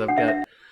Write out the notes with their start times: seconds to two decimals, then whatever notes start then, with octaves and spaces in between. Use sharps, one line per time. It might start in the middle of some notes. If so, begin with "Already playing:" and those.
Already playing: F#4
0.08 D4 F#5
0.18 E5
0.23 D4
0.28 E5